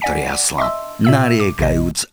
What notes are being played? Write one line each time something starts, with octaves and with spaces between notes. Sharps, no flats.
D5 F#5 G#5 B6
D#5 E5 C6 E6
A#2 E5 E6
D6
A#1 C3 D#5